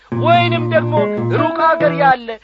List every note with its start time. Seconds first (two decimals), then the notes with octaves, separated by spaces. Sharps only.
0.12 A#2
0.34 A#2
0.54 A#2
0.76 A#2
0.97 G#3
1.17 A#2
1.38 E4
1.59 E4
1.80 E3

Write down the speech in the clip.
ወይንም ደግሞ ሩቅ አገር ያለ